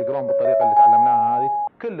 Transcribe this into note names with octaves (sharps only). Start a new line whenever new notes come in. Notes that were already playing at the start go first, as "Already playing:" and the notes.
Already playing: C#5
C#5
E5
G#5
G#5